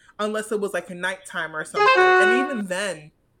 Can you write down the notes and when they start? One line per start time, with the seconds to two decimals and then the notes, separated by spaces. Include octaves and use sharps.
1.77 G#4
1.86 C5
1.96 F#4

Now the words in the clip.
unless it was like a nighttime or something. And even then,